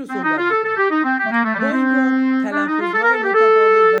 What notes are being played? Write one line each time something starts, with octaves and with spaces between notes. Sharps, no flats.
C4
D#4
F4
A4
A4
G4
D#4
C4
G4
A3
A#3
A3
G3
A3
C4
D4
D#4
F4
A4
A#4
A4
G4
A4